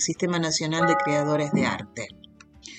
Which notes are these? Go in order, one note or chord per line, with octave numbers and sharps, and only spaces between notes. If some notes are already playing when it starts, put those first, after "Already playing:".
C#5 G#5 D#6 F#6 B6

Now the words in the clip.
Sistema Nacional de Creadores de Arte.